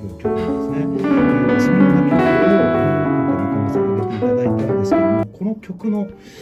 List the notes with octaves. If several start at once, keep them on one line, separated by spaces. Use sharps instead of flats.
A3 F#4
C#4
C#3
G3
D4
C#4
D2 B3
F#3
B3
D2
C#4
D3
E2 E4
F#4
E4
G3
E4
E2
F#4
D3
C#3 E4
C#4
C#3
G3
F#4
B3
A2
G3
G3 E4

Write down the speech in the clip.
曲なんですね、えーまあ、そんな曲をお今回中村さん挙げていただいたんですけどもこの曲のなんてい